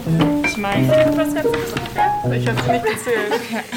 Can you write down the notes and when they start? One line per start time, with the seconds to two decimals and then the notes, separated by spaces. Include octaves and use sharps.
0.06 E2
0.21 D4
0.44 D7
0.74 C3
0.89 D#5
1.05 D4
1.44 A#4
1.98 G#5
2.24 B2
2.68 F5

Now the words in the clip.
Ich meine, Wie viele Postkarten sind es ungefähr? Ich habe sie nicht gezählt.